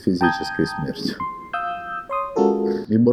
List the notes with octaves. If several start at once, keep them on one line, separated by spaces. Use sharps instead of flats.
G5 A5 A#5 D#6 G6 G#6
C6
F5 D#6 E6 G6
C#5 C6 D#6
G#3 C#4 F4 F#4 A4 A#4